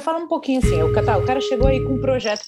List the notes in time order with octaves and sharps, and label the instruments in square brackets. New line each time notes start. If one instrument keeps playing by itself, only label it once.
[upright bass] A#1 G2 [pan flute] G#4
[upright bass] A1 D3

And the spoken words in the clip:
fala um pouquinho assim, o, tá, o cara chegou aí com um projeto